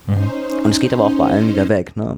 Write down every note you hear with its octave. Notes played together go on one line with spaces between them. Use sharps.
C#4 D#4 C5